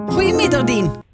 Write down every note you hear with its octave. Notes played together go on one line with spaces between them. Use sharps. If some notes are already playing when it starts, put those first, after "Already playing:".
Already playing: G#3
F2 G#4
F#4
F3 F4
D#4
B2 F4
G#3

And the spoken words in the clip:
Goedemiddag, Dien.